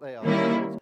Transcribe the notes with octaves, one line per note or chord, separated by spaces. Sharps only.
D#3 G3 A#3 C#4 E4